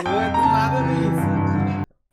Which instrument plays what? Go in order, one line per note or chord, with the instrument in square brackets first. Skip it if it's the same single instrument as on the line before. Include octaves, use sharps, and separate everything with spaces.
[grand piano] F2 G5
F2
A#5
C#3 A5
F2
E3
E3
G2
G2
D3